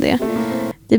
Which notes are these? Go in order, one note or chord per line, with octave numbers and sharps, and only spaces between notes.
C3 A3
A#2
A2 A#3
C4